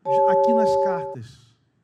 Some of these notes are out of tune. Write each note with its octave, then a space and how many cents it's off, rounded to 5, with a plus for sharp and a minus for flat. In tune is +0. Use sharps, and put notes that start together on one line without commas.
G4 +0 C#5 +0 A5 -25